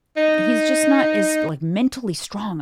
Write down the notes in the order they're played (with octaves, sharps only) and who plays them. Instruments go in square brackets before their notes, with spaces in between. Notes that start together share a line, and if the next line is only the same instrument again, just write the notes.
[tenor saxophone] D#4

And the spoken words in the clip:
he's just not as like mentally strong.